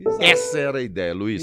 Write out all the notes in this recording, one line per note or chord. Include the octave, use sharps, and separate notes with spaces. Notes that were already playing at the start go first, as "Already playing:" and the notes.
A4
B4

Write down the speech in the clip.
Essa era a ideia, Luiz.